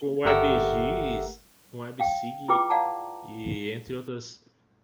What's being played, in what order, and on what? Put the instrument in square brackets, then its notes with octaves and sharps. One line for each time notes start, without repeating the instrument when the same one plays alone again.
[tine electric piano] G1 A3 G4 A#4 F#5 E6
[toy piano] F5 G5
E4 F4 G#4 B4 G5 D6
D5 F5 F#5 A5 A#5